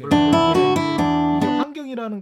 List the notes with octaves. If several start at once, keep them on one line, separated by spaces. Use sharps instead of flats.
E2 D4
E4
D3 F#4
E4
E2 D4
B3 D4